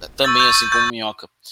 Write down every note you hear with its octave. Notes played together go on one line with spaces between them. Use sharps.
C#6 E6 G6 A6
G6
A6
C#6 E6 G6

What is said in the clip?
também assim como Minhoca.